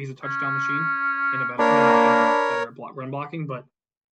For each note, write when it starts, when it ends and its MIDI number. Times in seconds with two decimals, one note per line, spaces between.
0.24 1.53 61
1.59 2.30 58
1.59 2.55 62
1.59 2.63 70
1.59 2.63 73
1.59 2.57 83